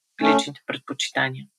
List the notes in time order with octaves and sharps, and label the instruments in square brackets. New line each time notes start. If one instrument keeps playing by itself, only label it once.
[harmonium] A3 C#4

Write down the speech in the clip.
личните предпочитания.